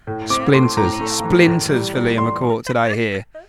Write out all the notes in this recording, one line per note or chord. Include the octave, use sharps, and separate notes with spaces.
A2
C4 D6
A3 C6
A2 A#5
A3
E3
A2
G3
G3
A2 C6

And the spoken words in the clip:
Splinters, Leah on the splinters for Leah McCourt today here